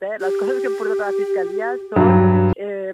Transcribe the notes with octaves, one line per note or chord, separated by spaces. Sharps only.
G4
G2 F#3